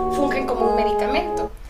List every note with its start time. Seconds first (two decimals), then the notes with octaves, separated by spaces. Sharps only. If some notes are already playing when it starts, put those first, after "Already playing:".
Already playing: D#2 F#4
0.26 G#3
0.59 G#3 G#4
0.93 G#3
1.27 A2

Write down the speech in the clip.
fungen como un medicamento.